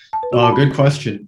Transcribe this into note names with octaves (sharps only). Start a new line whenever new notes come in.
A5
B4
F#4
A5
B5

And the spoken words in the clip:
Uh, good question.